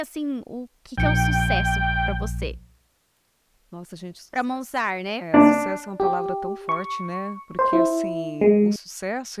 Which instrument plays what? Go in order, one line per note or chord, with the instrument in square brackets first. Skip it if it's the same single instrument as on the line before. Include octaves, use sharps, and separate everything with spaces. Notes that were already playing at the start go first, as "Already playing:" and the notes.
[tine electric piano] A#1 C#7 [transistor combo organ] G5
[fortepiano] D4
[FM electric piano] G4
C#6
C5
E4
G#3